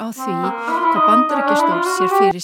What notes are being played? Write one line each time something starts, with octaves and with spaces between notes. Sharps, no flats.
C4
A#3
E4
F4
E4
D#4
D4
C#4
D4
E4
F4
F#4
F#4
G4